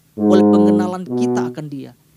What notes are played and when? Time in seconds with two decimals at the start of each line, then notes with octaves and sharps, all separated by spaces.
0.18 G#2
1.07 B2